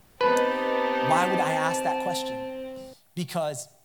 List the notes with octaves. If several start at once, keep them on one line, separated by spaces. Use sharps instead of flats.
B3 C4 D#4 G4 B4 A5